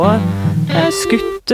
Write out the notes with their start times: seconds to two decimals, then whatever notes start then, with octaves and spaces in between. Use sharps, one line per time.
0.03 G2 F3
0.44 A#2 D#3 F3
0.70 D4 C#5
0.82 G4
1.05 F4 A4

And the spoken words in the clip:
òg Eh, skutt